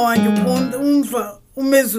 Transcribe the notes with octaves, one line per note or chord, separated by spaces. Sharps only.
G#3
F#2
C#3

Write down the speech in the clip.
wanjye ukunda wumva umeze